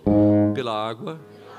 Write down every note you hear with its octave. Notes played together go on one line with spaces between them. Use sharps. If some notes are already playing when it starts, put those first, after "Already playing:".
G#2